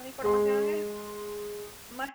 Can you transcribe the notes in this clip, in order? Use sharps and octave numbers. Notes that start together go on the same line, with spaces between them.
G#3 G#4 C6